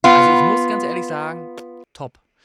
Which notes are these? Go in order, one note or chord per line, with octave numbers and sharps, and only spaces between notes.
B3 F4